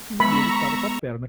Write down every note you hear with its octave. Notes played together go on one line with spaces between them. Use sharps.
G#3 B3 A#5 B5 C#6 E6